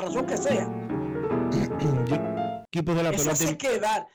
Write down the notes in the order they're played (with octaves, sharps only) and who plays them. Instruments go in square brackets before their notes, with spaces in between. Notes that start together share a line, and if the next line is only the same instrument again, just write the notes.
[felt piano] G2 E3 G#3 C4 [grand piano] E4
[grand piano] F4
F#4
G#4
G4
[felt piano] A#2 F#3 A3
D#2 C#3 F#3
[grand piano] A#4
A4
[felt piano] E2 B2 G3 B3 E4 [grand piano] G#4
[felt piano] F#1 E2 C#3 [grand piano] A4
[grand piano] A4
A#4
[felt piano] A2 F3 G#3 C#4 [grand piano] E5
[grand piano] E5
F5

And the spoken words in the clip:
razón que sea. Yo creo que equipos de la Eso pelota.